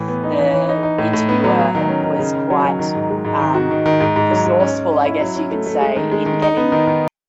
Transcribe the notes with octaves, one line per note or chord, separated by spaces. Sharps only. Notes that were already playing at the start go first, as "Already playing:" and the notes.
Already playing: A2 E3
B3
D#4
E3
E3
D#4
D#4
A2
A2
B3
F#3
F#3
D#3
C#4
D#3
C#3
C#3
F#3
F#3
D#3
G#2
G#3
G#2
D#3
F#4
D#3
D#3
G#2
G#2
F#3
G#2
C#4
C#4
C#4
E4
F#3
C#4
A3
A3
G#3
D#3
G#3
D#3
D#4
B3
D#3
D#3